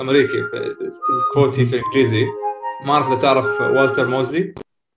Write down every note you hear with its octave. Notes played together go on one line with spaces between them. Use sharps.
F#6
G#4 F6
G#4
F4
C5 D#6
G#4
F4
D#4 C6
G#4
A#5
C5
G#5
C5 A#5
C5
A#5
G#4
G#4 F6
F4
F4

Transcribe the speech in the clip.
أمريكي في الكوت في الإنجليزي ما أعرف إذا تعرف والتر موزلي